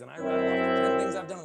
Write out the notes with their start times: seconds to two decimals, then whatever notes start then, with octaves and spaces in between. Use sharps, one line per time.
0.18 F#2 C4 E4